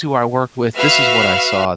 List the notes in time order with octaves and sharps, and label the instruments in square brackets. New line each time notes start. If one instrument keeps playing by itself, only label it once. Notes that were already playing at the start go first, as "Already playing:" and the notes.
[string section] F#4 B4 E5 F5 F6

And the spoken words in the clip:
who I worked with, this is what I saw,